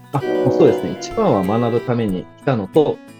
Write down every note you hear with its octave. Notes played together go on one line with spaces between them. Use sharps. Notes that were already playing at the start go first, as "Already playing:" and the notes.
A#2 F#3 B3 D#4 F#4 G4
F4
E4
F4
G4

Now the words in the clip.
あもうそうですね、一番は学ぶために来たのと、